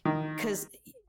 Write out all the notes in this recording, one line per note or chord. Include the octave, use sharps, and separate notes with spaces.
D#3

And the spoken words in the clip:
because